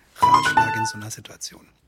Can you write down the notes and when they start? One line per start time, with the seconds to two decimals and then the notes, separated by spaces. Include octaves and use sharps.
0.22 B5
0.34 C6
0.45 F#6
0.57 A5